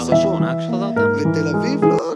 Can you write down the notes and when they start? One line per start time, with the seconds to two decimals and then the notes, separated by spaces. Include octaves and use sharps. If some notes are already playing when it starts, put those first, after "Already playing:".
Already playing: E2
0.12 E3 E5
0.40 E3
0.68 A#3
0.96 G#2 A#4
1.25 E3
1.54 G#3
1.82 E3 G#4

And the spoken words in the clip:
עושה פה. ותל אביב נראתה לך שכונה כשחזרת? ותל אביב לא